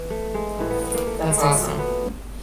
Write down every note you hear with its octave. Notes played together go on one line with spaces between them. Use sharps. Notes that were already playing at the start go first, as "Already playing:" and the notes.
Already playing: E3
A3
G#3
A2 E3 G3 A3
B3
B3
A#3
A3
G#3
A#2 F#3 A3
B3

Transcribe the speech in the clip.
That's awesome.